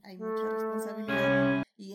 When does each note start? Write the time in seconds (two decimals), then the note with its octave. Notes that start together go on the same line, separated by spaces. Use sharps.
0.17 A3
1.08 C2 C#4 G4